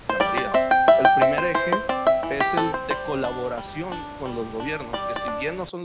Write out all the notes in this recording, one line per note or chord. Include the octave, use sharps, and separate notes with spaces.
C5
G3 D5
D5
C4 E5
G5
G3 E5
G5
C4 E5
C5
E3 C5
C5
C4 D5
E5
E3
G4
C4 A4
C5
G3 C5
D4
G3
D4
G3
D4
G3 D5
D5
D4